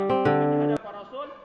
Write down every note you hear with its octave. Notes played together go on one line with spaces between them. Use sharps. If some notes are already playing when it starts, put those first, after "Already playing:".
Already playing: G3
C4
D3